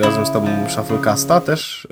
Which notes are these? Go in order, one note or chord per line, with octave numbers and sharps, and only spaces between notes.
C#3 E4
F3
C#3